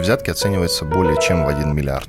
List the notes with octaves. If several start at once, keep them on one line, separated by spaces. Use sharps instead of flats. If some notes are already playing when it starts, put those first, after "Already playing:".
Already playing: C#5
B4
A#4
B4
E5
E5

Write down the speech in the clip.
взятки оценивается более чем в 1 миллиард.